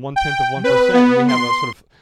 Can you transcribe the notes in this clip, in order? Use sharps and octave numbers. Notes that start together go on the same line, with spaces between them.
G5
B4
B3
C6